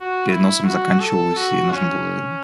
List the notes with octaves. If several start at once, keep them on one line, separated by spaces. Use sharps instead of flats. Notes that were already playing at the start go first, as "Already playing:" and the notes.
Already playing: F#4
E4
F#4
A4
F#4
C#4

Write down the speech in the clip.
перед носом заканчивалось, и нужно было